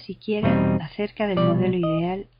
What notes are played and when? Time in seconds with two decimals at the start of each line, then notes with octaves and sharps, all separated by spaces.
0.42 E2 B2 G3 C4 D#4
1.37 C2 B2 G3 D5
1.83 D#5